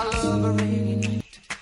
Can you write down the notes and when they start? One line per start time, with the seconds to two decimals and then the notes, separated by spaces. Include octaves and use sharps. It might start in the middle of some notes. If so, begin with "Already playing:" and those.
0.23 G#2
0.69 A#3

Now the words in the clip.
I love a rainy night.